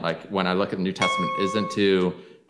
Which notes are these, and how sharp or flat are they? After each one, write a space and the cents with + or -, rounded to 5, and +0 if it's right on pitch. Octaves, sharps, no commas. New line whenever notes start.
C5 +0 C#6 -15